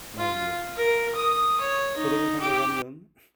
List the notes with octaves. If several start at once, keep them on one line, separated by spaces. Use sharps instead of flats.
F4
A#4
D#6
C#5
D#4
G4